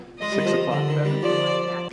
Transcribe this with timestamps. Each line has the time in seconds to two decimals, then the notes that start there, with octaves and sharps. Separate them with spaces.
0.19 G#3 D#5
0.32 G3
0.39 D#3
0.45 F3
0.71 D3
0.88 D#3
1.05 G3
1.22 F3 D5